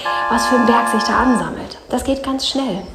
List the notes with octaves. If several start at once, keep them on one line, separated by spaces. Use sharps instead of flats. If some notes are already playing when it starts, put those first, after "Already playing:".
F4 D5 G#5 A5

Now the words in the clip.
was für ein Berg sich da ansammelt. Das geht ganz schnell.